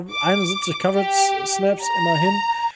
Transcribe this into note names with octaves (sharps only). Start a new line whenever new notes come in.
D6
G4
A#5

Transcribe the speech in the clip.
71 Coverage Snaps immerhin.